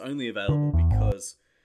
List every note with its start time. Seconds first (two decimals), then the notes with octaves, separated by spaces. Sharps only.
0.49 D3
0.74 E2
0.91 G#1